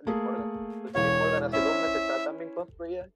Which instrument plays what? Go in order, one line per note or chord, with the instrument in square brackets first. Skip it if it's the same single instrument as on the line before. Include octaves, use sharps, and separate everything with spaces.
[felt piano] A3 A#3 G#4
[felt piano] E1 E3 F5 [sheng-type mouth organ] C#5
[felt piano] C#4 E4 C5 [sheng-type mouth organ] E5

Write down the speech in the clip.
Liv Morgan. Porque Liv Morgan hace dos meses estaba tan bien construida